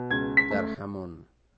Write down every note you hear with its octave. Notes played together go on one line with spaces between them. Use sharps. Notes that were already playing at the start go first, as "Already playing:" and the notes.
Already playing: B2
C#2 G#6
B6
A3